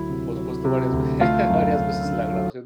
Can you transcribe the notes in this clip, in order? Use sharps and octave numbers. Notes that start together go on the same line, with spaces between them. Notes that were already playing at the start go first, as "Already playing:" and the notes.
Already playing: D2 F#3 E4
C3
F#3
C3
D2
A3 F4 F5
F#2
F#2
D3
F#3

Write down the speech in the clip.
pospuesto varias, varias veces la grabación